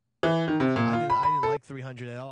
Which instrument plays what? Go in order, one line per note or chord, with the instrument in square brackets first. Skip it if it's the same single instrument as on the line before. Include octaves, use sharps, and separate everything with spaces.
[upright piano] E3
D#3
C3
A#2
F4
B5
B5
A4